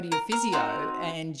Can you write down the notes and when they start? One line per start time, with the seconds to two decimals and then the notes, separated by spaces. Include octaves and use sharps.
0.12 A#4
0.32 A#4
0.52 C4 D#4 F#4